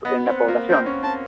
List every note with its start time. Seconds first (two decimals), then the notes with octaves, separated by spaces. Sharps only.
0.05 B3 D#5
0.26 C4
0.37 F#5
0.48 A#3
0.70 C4 G5
0.86 C#4
1.03 C4 A5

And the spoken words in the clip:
la población.